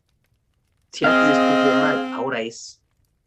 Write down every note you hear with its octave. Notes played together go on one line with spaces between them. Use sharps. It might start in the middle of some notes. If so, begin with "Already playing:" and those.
C4 G#4 D#5 F5